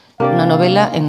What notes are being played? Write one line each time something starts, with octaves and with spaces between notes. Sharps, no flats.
C3 A#3 D4 G4 D5 F5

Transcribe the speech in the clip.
Una novela en